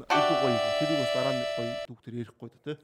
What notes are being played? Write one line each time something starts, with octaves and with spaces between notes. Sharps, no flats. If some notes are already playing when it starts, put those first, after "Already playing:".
D4 F#4 G4 D5 E5